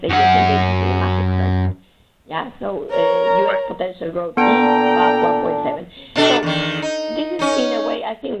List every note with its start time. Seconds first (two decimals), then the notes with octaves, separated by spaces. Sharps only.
0.09 F#2 F#5
2.90 A#4 C#5 A#5
4.37 A#2 B3 D4 A4 G5 A#5 D7
6.16 B2 D4 A4
6.43 E2 D#3
6.82 D#4
7.39 C#4 D#4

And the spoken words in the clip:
the U.S. engages in a massive crisis. Yeah, so uh, U.S. potential growth is above 1.7. So this is, in a way, I think